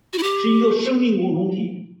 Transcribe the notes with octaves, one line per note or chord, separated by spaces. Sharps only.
F#4
E4
G4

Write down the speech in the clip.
是一个生命共同体。